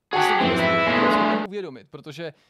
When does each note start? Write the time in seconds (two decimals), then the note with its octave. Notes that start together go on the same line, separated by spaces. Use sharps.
0.13 F#4 G#4 F#5 G5 A5
0.40 F2 G#2 E3 F#3 C4
0.59 E4
0.87 B1 G#3 A3
1.01 D4 G#4 B4